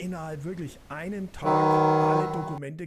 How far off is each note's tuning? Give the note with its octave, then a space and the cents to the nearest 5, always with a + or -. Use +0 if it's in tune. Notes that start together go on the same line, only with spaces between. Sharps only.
D#3 +0 F#3 +25 B4 +15